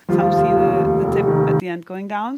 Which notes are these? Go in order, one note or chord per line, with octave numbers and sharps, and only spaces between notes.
D#2 F3 F4
F1
D#2
F1
F1
D#3